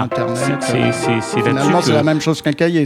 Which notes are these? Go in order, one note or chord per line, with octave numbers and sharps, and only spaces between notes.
F4 C5 E5
C4 C#5 F5
E5 G5
F4
E5 G5
E4 G4 A#4
G#3 G#4
G#4
G4 A#4